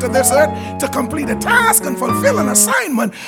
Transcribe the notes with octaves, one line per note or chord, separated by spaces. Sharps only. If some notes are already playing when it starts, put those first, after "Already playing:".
Already playing: F#2
A3
F#5
F#5
F#2 G#5
F#2
A3
C#2
A3
F#3
G#2 D6
G#3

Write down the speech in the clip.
to this earth to complete a task and fulfill an assignment,